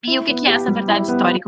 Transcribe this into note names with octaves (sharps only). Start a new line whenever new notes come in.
E4
B3
G4
G3
E4
B3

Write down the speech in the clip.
E o que, que é essa verdade histórica?